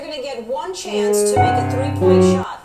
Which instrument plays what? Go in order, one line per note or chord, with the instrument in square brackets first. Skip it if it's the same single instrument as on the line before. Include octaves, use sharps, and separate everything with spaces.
[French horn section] G#3
[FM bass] G2 [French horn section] C3 [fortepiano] F#5
[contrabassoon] F#3 [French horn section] F4 G4 C#5